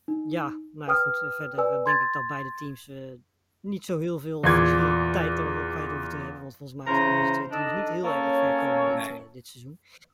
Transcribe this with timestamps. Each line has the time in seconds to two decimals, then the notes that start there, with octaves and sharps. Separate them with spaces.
0.08 D#4
0.88 B4 G5 D#6 F6
1.58 B4 D5 G#5 E6
1.86 C6 G#6 A6
4.43 E2 A#2 G#6
6.86 C#3 E3 C5 A#5
7.51 D4 D#4 A4 D#5
8.04 A#3 C#4 A4 C#5